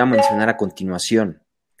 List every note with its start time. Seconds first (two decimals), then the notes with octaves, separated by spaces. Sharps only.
0.13 C#5
0.18 G#5
0.24 A5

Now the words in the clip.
a mencionar a continuación.